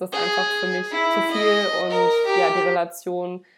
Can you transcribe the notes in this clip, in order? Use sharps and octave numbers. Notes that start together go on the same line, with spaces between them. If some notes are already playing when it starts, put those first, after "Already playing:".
G#4
E4
D#5
A#4
G4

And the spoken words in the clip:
das einfach für mich zu viel und ja, die Relation